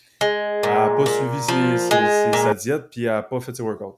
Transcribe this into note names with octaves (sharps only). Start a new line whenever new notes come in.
G#3
A#2
A#2
F3
G#3
A#2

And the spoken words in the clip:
n'a pas suivi sa diète puis elle n'a pas fait ses workouts.